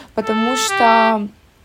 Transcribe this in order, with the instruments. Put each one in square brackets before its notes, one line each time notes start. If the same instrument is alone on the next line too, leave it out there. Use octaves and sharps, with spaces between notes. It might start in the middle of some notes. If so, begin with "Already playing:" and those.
[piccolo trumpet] A4
G4